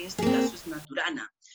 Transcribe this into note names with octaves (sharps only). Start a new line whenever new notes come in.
A#3 C4 G#4